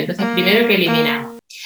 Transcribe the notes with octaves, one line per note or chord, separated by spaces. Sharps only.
A#3
A#3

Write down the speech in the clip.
Entonces, primero que eliminamos.